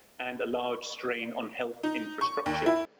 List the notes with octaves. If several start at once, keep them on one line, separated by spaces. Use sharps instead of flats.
D#4
C#6
D#2
E4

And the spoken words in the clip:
and a large strain on health infrastructure.